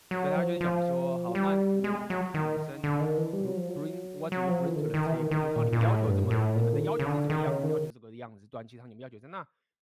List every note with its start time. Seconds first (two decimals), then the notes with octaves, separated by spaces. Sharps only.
0.11 F#3
0.36 F3
0.61 F3
1.28 F#3
1.35 G3
1.84 G#3
2.10 F#3
2.34 D#3
2.84 D3
3.00 D#3
3.17 E3
3.33 G3
3.45 F#3
3.57 F3
3.69 F#3
4.32 F#3
4.49 F3
4.66 E3
4.76 D3
4.82 D#3
4.94 D#3
5.06 E3
5.19 D#3
5.31 D#3
5.56 A#2
5.73 A#2
5.81 A2
6.06 G2
6.24 A#2
6.31 A2
6.56 A#2
6.73 D3
6.80 D#3
6.99 C#3
7.05 D3
7.30 D#3
7.46 C#3
7.63 D#3